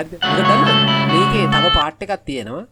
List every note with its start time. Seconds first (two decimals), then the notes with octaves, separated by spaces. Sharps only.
0.22 C#2 C#3 F#3 A3 F#5
0.45 C#5
0.66 A4
0.88 E4
1.09 F#4
1.52 A4